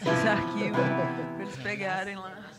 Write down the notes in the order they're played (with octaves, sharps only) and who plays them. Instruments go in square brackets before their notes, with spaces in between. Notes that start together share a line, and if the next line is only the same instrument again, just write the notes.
[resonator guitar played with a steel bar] C3 F3 B3 E4 B4
C3 E3 B3 E4 B4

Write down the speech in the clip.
esse arquivo para eles é, pegarem lá.